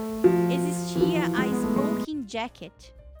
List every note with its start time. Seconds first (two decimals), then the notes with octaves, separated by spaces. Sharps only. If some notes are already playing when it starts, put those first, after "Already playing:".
Already playing: A3
0.24 F3
0.96 E3
1.01 F3
1.38 G#3
1.52 B3
1.63 A3
1.76 G#3